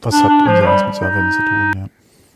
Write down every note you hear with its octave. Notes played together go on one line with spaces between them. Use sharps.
D4
D4
F3
F3
G3
D#4